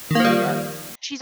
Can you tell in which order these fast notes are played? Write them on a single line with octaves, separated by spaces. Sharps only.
D#3 A#3 F3 G3